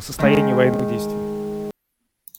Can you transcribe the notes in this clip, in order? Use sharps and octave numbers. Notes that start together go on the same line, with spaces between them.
D#3 G#3